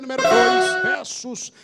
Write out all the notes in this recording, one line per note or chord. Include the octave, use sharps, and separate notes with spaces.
C5
E5
F#4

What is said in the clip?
número 2, versos